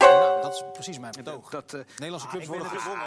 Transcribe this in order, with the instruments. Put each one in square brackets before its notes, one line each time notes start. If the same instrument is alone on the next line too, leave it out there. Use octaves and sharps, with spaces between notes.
[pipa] G4 C5 C#5 F#5